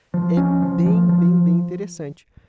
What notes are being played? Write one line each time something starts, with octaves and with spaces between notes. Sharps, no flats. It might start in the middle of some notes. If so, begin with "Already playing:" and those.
F3
C#4
F3
F3
F3